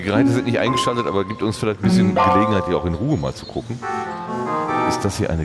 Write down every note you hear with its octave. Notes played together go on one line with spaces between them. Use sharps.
C#4
C6
F#3
C5 E5 F#5 A5 C6 D6
F#4 G4 A4
F3
B2 A3
D#3 F3 A#3 D#4 F4 G#4
B2 E3 D#4 G4 A4 D6
C#3